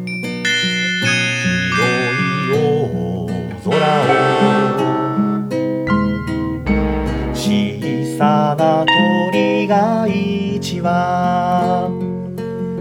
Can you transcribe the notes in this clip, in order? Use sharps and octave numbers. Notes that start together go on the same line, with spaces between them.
D7
F#6 A6 A#6 C7 E7 G7
D#6 F#6 G#6 C#7 D#7 E7
D6 G6 C7
D#3 G3 A3 B4
F#3 D4 A4 C5 F#5
D#2 A#2 C6 F6 B6
B1 E2 D#3 G#3 A3 C#7
B2
A#5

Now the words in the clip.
広い大空を小さな鳥が一羽